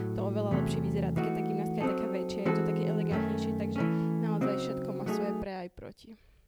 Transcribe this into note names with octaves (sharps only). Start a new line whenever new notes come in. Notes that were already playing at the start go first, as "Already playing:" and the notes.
Already playing: A2 F#3 A3
E2 C3 F#3 A3 C#4
E3 A3 D#4 F#4
F#3 C4 D#4 A4
E3 G#3 C4 F#4 A4
F#2 D#3 A3 C#4
E3 A3 C#4
C#3 F#3 C4 D#4
F#3 A3 D#4 G#4